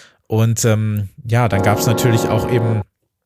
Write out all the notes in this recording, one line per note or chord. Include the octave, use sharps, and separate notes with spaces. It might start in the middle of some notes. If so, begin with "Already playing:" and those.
B2 D#3 F3 G3 A#3 C#4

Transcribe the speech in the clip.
Und ähm, ja, dann gab es natürlich auch eben